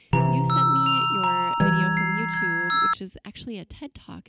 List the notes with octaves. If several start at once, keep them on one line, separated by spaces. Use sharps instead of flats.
C3 E3 A#5
E6
F7
A#5
E3 G3 G#6
C7
G#6
E6